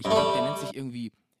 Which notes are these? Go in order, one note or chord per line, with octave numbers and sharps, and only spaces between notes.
G2
A3
G3